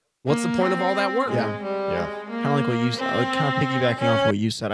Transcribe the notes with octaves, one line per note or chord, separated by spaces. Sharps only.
A#3
C4
G#3
G3
G#3
A#3
C4
C#4